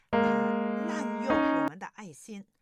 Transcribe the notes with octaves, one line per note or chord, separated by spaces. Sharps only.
G#3 A#3
C#4 D#4